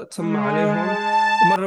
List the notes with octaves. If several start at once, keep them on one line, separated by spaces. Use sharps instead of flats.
G#3
A5